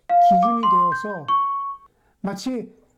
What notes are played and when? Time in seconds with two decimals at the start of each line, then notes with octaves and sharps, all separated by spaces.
0.09 F5
0.43 D6
0.63 C6
0.92 G6
1.28 C#6